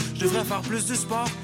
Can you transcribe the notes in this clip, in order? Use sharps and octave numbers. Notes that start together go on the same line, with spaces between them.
F#4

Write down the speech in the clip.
Je devrais faire plus de sport,